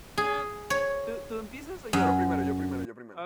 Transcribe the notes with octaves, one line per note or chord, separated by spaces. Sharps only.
G#4
C#5
F#2